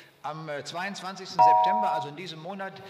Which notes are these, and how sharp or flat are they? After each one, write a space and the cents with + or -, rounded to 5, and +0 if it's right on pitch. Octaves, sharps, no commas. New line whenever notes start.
D#5 +40 F#5 +0 A#5 +35